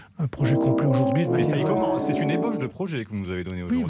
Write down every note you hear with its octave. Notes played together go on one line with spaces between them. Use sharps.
G3 A#3 C4 D#4 E4
C4 C#4
B2 D3 E3 A3 D#4 F4
F#3 D#4 E4
A2 D3 G#3 A3 C#4 F#4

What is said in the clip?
un projet complet aujourd'hui. de Mais ça y commence. C'est une ébauche de projet que vous nous avez donné Oui, aujourd'hui.